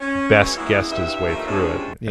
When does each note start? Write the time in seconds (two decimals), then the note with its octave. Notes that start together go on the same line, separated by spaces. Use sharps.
0.01 C#4
0.43 E3 G#3 C#4 F#4 C#5
0.57 G#3 A#3 B3 E4
0.91 G2 E5
1.27 D#3 F3 G3 A3 A#3
1.46 C3 F3 F#3 G#3 C#4 D4